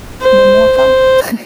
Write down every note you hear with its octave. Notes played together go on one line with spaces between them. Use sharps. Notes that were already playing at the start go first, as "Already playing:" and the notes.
C5
C5